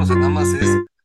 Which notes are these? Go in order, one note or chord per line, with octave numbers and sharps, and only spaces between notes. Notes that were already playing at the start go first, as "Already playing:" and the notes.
Already playing: F#2
F#4
F4
F4
G2 F4